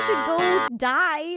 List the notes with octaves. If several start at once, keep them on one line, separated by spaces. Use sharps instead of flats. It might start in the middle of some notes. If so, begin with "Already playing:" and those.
Already playing: A2
A2